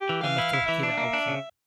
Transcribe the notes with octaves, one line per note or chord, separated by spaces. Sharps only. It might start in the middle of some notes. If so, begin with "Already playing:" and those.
Already playing: G4
E3
E3 F5
E4
E4
E3 E5
D4
A#3
D4
C#3